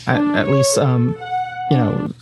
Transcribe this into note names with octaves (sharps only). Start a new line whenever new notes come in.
D4
C#5
A4
F#5
D4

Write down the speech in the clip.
at, at least um you know